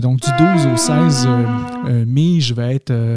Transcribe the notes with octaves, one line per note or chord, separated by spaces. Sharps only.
F4
E4
B3
B3
B3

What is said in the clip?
Donc, du 12 au 16 euh, euh, mai, je vais être